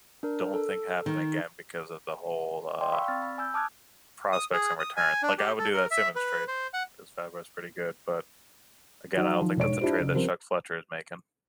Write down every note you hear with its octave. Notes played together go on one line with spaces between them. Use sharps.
D4 A#4
A4
D#3
D5 G5 C6
F5 B5 C#6 E6
C4 D5 B5 F6 A6
B5
G#5 E6 G6
A5 D6 D#6 F6 F#6 G#6
D#6
G#4
D#6
G#5
D4
G4
A4
A#4
E5
B4
C5
F#5
F#3 D#4 D5
D#3 F3
E1 G#2 C#5 D7
D4 E4 F4 G4 C5
F#1
F3 G3 C4 G4 A#4 C5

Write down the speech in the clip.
don't think happen again because of the whole uh, prospects in return. Like I would do that Simmons trade because Fabbro's pretty good, but again, I don't think that's a trade that Chuck Fletcher is making.